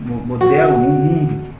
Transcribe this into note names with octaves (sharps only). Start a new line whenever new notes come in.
F#4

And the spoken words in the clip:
modelam um mundo,